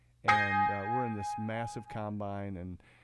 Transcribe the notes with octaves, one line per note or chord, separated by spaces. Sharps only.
G#5 D#6 G6 G#6 A#6 C7